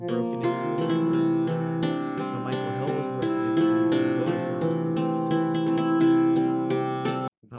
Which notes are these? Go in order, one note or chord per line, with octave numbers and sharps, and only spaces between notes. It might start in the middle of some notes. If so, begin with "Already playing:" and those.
Already playing: F3
A#3
C3 F4
E3 A3
E4
C3
E3 A3
C3 D4
G3 C4
C3 D4
G3 C4
C3 E4
F3 A3 E4
C3 D4
F3 A3
E3
A3 C4
E3 E4
E4
A3 C4
E4
C3 E4
G3 C4
C3 G4
G3 C4 A4